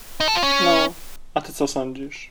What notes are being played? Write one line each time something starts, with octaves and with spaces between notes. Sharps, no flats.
D#4
A4
F4
C#4